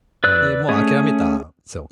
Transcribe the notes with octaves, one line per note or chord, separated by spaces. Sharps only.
B4 D5 E6 F#6
A3 C#4 G#4